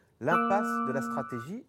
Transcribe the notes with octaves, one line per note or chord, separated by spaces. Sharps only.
A#3 D6 E6 F#6